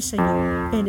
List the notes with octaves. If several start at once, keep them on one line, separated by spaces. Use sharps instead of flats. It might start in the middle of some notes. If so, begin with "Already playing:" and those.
F2